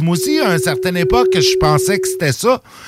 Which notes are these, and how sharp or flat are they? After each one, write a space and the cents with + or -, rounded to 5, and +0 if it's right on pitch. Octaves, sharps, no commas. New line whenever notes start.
F#4 +15
F#4 +20